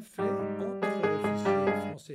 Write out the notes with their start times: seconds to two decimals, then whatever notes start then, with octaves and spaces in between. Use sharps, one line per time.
0.19 G#2 G3 G4
0.40 G#2
0.60 G3
0.82 G3 G#3 G#4
1.03 G#2 G#3 G#4
1.24 G#2 G#3 G#4
1.45 G2 G3 G4
1.66 G2 G#3 G#4